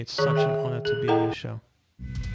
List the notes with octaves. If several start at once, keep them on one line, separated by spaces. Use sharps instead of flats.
D#3 G#4 C#5 A#5 C#6
G#4 E5 G5
G#4
E4 A4 D#5 F#5 G5 A#5